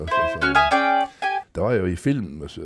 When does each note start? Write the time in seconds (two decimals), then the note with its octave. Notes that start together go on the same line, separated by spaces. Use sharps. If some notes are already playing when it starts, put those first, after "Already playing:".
0.07 E4 C5
0.42 C#4 F#4 F6
0.55 E5 G#5 D#6 F6
0.71 C#4 G#4 D5 G5
1.22 G4 G#5